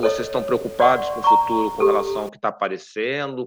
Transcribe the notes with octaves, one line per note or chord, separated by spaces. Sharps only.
A4 C#5 D#5
D5 F#5 C6 C#6
A#5 C#6
G4 A4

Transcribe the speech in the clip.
Vocês estão preocupados com o futuro com relação ao que está aparecendo?